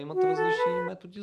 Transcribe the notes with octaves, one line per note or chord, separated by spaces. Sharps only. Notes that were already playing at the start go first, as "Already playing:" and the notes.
F#4
A4
B4